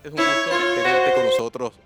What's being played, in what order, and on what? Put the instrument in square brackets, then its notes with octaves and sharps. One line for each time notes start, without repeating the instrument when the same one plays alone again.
[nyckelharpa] E4 [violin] C#5
[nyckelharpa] F4 [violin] C#5
[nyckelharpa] F#4 [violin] C5